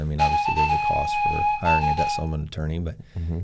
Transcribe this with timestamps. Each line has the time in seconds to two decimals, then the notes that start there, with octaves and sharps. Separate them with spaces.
0.19 G#5
0.31 G#5
0.45 A5
0.56 A5
0.68 G#5
1.65 A5
1.81 G#5
1.97 G#5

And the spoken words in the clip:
I mean, obviously there's a cost for hiring a debt settlement attorney, but mm-hmm.